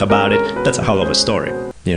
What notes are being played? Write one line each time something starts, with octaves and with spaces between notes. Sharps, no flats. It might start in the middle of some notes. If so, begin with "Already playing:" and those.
Already playing: B2
G#3 C#4 A#4
A#4
A#4
B2 B4
G#3 C#4 C5
B2 C5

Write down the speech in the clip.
about it. That's a hell of a story. You